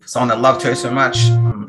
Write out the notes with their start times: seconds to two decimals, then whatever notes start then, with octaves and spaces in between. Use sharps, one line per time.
0.20 F4
1.15 A#2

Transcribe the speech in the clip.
For someone that loved Torah so much, I'm